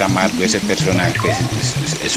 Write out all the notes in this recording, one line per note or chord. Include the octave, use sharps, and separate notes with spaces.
B2
G#3
B3
A3
G#3
D#3
A2
B2
A2
A2
B2
A2
B2
C#3
D#3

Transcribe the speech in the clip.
amargo, ese personaje es,